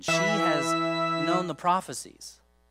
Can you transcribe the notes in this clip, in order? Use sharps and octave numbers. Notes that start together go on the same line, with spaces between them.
E3 E5 B6